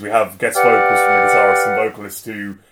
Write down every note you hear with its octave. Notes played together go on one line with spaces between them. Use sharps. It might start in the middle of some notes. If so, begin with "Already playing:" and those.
G4 B4 D5 F5 F#5